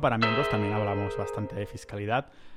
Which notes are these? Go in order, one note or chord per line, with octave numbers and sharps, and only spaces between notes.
G#4 A#4 C5 E5 E6